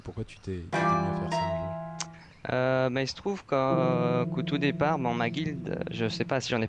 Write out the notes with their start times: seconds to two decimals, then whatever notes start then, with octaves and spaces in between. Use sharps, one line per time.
0.72 G2 E3 G3 F4 D5
1.31 E5 A#5
3.70 D#3 F3 E4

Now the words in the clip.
Pourquoi tu t'es tu t'es mis à faire ça un jour? Bah, il se trouve qu'au tout départ, ma guilde, je sais pas si j'en ai